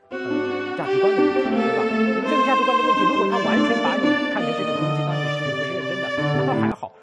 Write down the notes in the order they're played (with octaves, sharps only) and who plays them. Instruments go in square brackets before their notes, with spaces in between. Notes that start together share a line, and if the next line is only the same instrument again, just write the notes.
[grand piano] C4 [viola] F#4
[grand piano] D4
[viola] G4
[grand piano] D4
C4
A3
[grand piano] A#3 [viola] A4
[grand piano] A3
C4
[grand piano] D#4 [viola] C5
[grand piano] D#4
D4
G3
[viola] D5
[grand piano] A3
D4
A#3
C4
[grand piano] D4 [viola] D5
[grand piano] A#3 [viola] D#5
[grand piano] D#3
D3
[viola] D5
[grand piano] C3
[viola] D5
[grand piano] D3
C3
A2